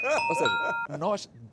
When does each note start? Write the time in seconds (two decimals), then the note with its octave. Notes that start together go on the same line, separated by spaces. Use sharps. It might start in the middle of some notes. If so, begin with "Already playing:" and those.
Already playing: D#7
0.18 A#5
0.45 F6